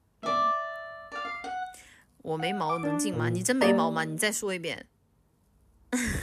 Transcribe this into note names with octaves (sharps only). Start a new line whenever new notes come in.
D5 E5
D5 F5
F5
F#5
F#5
D6
D4
A#2
A#3 G4 D5 D#5 A#5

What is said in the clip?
嗯，我没毛能进吗？你真没毛吗？你再说一遍。